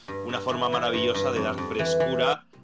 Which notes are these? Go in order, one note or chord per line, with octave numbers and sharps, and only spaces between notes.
G2
G2
E3
E3 E4
G2
G2
F2
F2
E3
E3